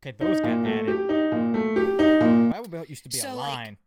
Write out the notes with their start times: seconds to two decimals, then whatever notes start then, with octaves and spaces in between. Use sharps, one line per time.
0.21 D#4
0.43 A#2
0.65 A3
0.88 G4
1.09 D#4
1.32 A#2
1.54 A3
1.76 G4
1.99 D#4
2.21 A#2